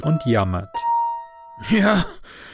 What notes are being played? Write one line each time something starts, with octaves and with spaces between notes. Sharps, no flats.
E5
A#5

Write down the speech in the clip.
und jammert. Ja,